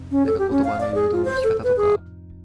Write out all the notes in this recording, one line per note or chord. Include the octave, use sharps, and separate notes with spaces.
C#4
A4
G4
C#4
F5
D5
G#4
F4
C5
A4
B4
G#4